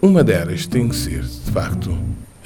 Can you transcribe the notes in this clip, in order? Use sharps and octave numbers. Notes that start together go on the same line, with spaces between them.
D#3 F3
D2 C#3 A3 A#3
C2 B2 D4
G1 G#2 C3
F2 A#2 F3 F#3
A1 E2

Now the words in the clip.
Uma delas tem que ser, de facto,